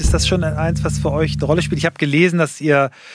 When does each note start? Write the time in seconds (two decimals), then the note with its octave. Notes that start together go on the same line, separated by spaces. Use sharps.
0.04 D2 G#2